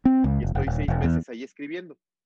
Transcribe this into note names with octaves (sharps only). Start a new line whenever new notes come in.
C4
C#2
F1
F1
D#1
E1
E2